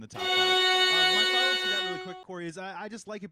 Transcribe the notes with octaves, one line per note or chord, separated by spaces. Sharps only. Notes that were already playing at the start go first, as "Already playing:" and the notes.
F#4 F#5